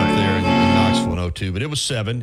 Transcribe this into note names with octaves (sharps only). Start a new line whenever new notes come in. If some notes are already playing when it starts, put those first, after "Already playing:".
Already playing: D3 F#3 A3 A4
C3 F3 A#3 C#4 A4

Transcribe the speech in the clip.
up there in, in Knoxville in 02, but it was seven.